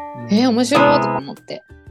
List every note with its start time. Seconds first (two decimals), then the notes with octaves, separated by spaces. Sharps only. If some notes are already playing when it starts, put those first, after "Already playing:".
Already playing: D4
0.75 C3 G#3 B3 E4